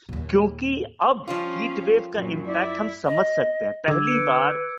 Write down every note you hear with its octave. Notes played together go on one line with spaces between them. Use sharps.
D#2 A#2
F3 G3 C#4 F4 F5
F#2 A#2
E4 D5
D#5
D3 D6 E6 G#6
B4 C#7 D7